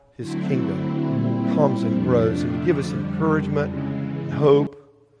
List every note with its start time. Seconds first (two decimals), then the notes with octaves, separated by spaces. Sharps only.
0.19 D3 F#3 A3 C4 E4
1.06 A#2 G3 C4 E4
1.91 F2 C3 F3 A3 D4
2.77 F2 D3 G3
3.62 E2 C#3 E3 G#3